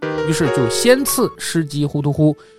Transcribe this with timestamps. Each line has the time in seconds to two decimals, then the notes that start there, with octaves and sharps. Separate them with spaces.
0.02 D#3 G4 B4
0.18 A#4
0.43 F#4 G#4 A#4 C#5
1.08 C#6